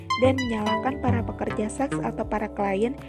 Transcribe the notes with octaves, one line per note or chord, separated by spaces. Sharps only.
C6
G2
B5
A3 B5
G2
C3
D#3